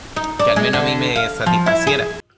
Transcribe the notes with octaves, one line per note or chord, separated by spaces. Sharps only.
D#4
D4
G#3
D3
F5
F3
E4
G#4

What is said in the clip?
que al menos a mí me satisfaciera.